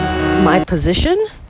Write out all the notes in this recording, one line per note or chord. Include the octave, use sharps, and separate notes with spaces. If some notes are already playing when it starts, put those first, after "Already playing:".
Already playing: D#2 F#3 F#4
D#3